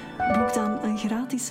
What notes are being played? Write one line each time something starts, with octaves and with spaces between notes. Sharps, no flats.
F#5
D5
B4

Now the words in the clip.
Boek dan een gratis